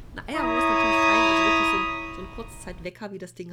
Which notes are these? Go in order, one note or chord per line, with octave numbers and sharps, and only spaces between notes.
E4 C#5 A#5 D#6